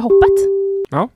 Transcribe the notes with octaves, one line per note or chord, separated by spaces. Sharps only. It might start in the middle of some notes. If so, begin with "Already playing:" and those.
G4